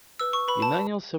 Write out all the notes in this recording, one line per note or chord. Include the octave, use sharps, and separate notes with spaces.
B4 E6
C#6
B4 B5
A5